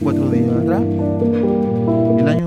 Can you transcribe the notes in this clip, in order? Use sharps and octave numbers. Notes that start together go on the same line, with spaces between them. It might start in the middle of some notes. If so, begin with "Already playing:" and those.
Already playing: G2 E3 A#3
D4
A#3
E3
G2
D4
A#3
G3
A#2
E4
A#3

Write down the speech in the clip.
cuatro días atrás, el año